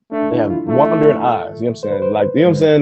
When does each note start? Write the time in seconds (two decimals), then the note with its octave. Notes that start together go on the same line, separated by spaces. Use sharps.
0.12 A3 D4
0.31 E4
0.50 F4
0.69 A3 A4
1.83 C5
1.92 B4
2.02 C5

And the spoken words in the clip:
They have wandering eyes. You know what I'm saying? Like, you know what I'm saying?